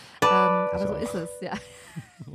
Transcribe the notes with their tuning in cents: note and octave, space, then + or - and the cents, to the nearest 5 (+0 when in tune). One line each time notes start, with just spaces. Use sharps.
B4 +0 D5 +0 A5 +0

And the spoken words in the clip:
Ähm, aber so auch. ist es, ja.